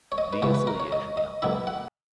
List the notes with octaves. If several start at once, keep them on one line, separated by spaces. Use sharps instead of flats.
C#5
D#5
B4
C#2 C#3 E3 C#5
B4
A#4
C#5
D#5
D#5
B1 B2 A#3 E4 E5
F#5